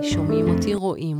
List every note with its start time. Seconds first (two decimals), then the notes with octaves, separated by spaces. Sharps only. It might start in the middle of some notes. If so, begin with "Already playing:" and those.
Already playing: D4
0.11 G2 G3
0.29 A3
0.46 F2 F3